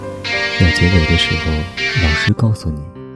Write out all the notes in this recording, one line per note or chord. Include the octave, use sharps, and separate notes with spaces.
A#3
A#3
A3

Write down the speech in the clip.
要结尾的时候，老师告诉你，